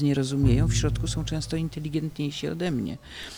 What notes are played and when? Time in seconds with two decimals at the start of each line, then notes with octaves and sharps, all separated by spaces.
0.43 G#1 A#2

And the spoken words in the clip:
nie rozumieją. W środku są często inteligentniejsi ode mnie.